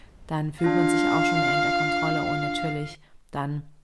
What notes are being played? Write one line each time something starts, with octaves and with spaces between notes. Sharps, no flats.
D4 F4 F5